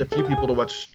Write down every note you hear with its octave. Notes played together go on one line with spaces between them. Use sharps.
A4
G4
F#5
G#5
G#4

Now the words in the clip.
a few people to watch